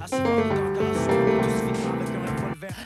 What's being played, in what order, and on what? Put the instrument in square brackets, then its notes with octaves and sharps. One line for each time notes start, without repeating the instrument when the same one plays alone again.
[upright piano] C4
A#3
A3
D2 G3
A3
C3 E3
G3 A#3
A3
D2 G3
C3 E3
D2